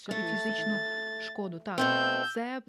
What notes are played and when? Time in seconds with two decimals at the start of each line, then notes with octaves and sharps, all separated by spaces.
0.11 A3 A6
1.78 B2 A3 C4 E6 G6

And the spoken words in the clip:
собі Катуєш фізичну себе, да. шкоду. Так, це,